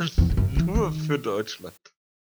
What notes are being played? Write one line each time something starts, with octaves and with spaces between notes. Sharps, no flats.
E2
E2
F#2
E3
D#3